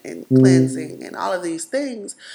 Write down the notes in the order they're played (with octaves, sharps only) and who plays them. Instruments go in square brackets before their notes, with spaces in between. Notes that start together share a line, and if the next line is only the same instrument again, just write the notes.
[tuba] C3